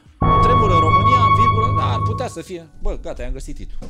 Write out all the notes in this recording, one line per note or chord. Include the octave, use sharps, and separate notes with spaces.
G#1 E2 G2 C#6